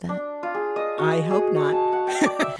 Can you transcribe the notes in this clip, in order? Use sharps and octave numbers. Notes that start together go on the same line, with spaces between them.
D4
F4
G#4
D#5
F#4
G#4
C#5
A5
F#5
G5
D5
E5